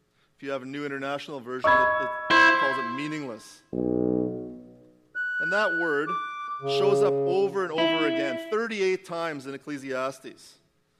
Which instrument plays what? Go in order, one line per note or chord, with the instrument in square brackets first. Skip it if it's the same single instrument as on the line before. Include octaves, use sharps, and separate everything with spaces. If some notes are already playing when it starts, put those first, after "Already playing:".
[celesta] D#5 B5 [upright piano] C#6 E6 G#6
[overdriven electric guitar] E4 [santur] C5
[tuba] B1
[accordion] F#6
D6
C#3
[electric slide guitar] E4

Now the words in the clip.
If you have a new international version, it, it, it calls it meaningless. And that word shows up over and over again, 38 times in Ecclesiastes.